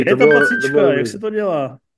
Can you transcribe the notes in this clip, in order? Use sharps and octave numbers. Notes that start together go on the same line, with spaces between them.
C#7
G6
F#6
G6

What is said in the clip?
Kde je to ta bylo, to pacička, bylo jak se to dělá?